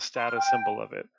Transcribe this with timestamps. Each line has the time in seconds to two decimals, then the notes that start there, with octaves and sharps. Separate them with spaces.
0.16 C6
0.26 F6
0.36 G5